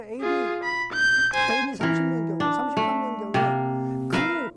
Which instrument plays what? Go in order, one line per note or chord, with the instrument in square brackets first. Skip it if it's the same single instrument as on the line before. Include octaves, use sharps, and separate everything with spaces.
[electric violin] F4 G#4
B5
G6
C5 G#5
[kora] E3 A#4
D4
A3
C3 A#3
A#4 B4 E5 F5